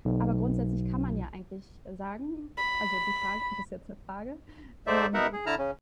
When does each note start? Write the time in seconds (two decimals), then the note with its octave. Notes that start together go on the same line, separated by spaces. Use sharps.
0.05 B1
2.58 B5
4.87 G#2 A3 D#4 C5 D5 E5
5.14 B2 B3 D#4 A#4 E5 F#5
5.33 G#4
5.46 D3 E4 A5 A#5 F6
5.58 C#3 C#4